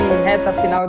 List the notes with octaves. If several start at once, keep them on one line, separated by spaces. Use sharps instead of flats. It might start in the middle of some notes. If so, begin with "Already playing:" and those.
Already playing: G#3 C#4 F4 B4 A#5
C#5
F5